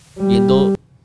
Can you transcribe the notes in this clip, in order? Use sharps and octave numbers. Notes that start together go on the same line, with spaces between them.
G3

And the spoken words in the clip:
viendo